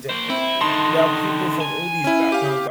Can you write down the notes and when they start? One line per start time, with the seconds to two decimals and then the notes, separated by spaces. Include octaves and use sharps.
0.09 A#3 C5
0.30 C4 E4
0.61 D3 D#3 A5 C6
1.60 G#5
2.04 C#4 E4
2.32 G4 F5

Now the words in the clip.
times there are people from all these backgrounds that